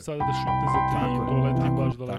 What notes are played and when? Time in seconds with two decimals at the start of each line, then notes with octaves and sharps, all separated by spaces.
0.20 C2 G5 B5
0.47 C2 G5 B5
0.67 C6
0.74 C2 G5 B5
1.01 B3
1.28 C3
1.55 E3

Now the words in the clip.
sada da šutne za 3 Tako i to leti tako baš je, daleko.